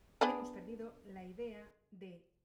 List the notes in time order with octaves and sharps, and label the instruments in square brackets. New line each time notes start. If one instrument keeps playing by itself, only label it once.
[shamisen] B3 D4 G#4